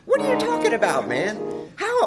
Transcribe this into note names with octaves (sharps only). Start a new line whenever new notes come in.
D3 G#3 D#4
F2 D#3 A#3 D#4
D#2 D#3 G#3 C4
D2 D3 G3 D4 F4
G2 D#3 A#3 F4 G#4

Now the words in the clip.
What are you talking about, man? How?